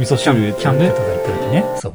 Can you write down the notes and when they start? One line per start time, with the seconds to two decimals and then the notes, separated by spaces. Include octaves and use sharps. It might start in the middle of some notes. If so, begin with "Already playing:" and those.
Already playing: C3 G3 A#3
0.13 A#4
0.36 C5
0.58 C3 F3 A#3 A4
0.79 A#4
1.01 A4
1.25 C3 D#3 G3 A#3 G4
1.35 C4
1.42 D4